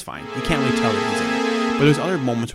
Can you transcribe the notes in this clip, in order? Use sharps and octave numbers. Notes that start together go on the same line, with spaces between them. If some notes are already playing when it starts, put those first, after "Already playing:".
A#3 C4 G#4 A4 E5 G#5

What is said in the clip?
fine. You can't really tell that he's in it. But there's other moments